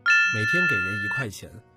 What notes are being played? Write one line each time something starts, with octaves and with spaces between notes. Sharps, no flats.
F6 A6 E7